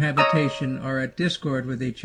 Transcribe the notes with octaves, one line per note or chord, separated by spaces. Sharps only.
C#5 D#5 A#5 D#6 E6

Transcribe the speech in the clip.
habitation, are at discord with each